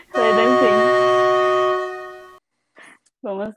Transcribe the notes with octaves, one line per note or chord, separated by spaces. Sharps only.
F#4 D#5